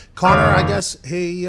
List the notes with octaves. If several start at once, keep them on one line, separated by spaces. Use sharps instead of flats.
F#1 D#2 C#5 C#6 D6 F6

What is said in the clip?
Connor, I guess he.